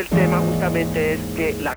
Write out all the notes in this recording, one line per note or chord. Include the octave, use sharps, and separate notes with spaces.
D#2 G#2 E3 G#3 D4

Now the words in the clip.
el tema justamente es que la